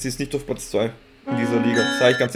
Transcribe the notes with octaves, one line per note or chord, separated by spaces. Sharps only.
B3 C#4
F6 G#6 A6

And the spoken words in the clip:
sie ist nicht auf Platz 2 in dieser Liga, sage ich ganz